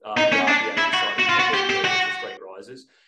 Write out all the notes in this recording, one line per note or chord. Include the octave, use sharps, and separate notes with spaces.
D#4
C#4
D4
E4
F#4
F#4
F4
F#4
G4
G4
F#4